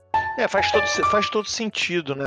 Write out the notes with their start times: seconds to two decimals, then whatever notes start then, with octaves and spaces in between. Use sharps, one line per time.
0.14 A5
0.58 G#5
0.74 D5
1.03 D6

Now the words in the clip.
É, faz todo, faz todo sentido, né?